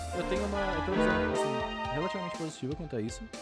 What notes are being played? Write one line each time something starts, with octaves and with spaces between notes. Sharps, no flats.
D3 A#3 C5
D4 G#5 B5
D#3 A3 G4 B4
D#5 A#5
C6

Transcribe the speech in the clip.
eu tenho uma. Eu tenho uma visão, assim, relativamente positiva quanto a isso.